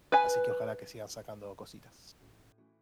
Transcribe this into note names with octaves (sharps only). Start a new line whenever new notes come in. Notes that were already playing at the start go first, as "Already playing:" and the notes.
B4 G#5